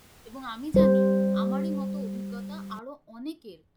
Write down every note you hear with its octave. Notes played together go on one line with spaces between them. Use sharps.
G3 C5